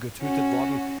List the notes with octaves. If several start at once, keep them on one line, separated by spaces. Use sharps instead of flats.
C#4 F#4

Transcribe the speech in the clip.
getötet worden,